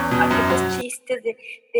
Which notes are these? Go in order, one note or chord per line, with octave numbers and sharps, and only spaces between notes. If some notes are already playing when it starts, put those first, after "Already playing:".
Already playing: E2 C#4
B2
F#2
F#3